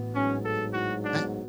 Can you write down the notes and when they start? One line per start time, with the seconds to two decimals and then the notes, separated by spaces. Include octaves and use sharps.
0.14 G#2 F#3 C#4
0.43 A4
0.73 F#4
1.02 D4